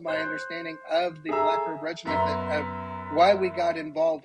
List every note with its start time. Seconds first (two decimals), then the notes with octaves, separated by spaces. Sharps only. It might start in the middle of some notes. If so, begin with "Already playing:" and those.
0.08 C5 F#6
1.29 G#4 A4 E5 A#5 E6
2.05 F#2 B3 E5 A#5 C6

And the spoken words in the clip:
my understanding of the Black Robe Regiment that of why we got involved.